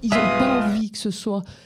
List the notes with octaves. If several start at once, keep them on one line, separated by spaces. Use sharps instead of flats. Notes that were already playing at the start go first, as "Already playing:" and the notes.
B1 G2 G#3 B3 F4 B4 E5 D#6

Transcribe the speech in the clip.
ils n'ont pas envie que ce soit